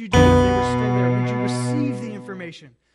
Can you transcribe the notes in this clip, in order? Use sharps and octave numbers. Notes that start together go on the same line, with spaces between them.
A#1 F2 B2 D3 B3